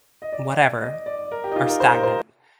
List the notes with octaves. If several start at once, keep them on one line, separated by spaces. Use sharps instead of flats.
D#5
D5
D#5
D5
A#4
G4
D#4
F4
A#4
C5
A#4
C5